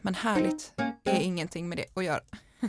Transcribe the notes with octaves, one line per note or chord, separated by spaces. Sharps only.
C4 D#4
A#3 C#4
G#3 C4